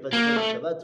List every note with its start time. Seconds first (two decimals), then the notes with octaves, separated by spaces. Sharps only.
0.13 A#3
0.36 A3